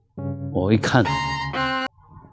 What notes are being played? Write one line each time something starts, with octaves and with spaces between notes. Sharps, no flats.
G2 C#3 C#4
D2 C#3 G#5 A#5 C6
C4 F#6